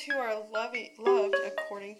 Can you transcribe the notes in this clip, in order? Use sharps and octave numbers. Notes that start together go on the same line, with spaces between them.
G#6
F6
C#7
G4
C#5
D#5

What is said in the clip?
who are loving, loved according